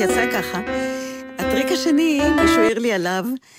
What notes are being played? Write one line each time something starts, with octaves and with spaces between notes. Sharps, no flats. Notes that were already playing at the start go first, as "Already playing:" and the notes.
Already playing: F#4
B3
C4
C4
D4
E4